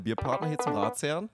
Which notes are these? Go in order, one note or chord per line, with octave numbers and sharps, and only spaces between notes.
G3
E3
G3
B3
B3
D3 D4
B3